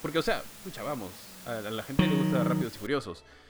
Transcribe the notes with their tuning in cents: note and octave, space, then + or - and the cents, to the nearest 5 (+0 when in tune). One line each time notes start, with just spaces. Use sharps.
D#3 +0 F#3 -15